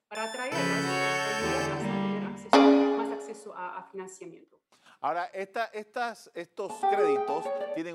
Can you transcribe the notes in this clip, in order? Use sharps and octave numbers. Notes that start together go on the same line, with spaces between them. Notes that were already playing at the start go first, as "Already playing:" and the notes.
A6
C#3 F3 A4 B4 G6
F#4 C#5
E2 D3 G4
G3 A#3
C#4 G#4 D5
A5
G4
G#4
G5
A5
C#5
D5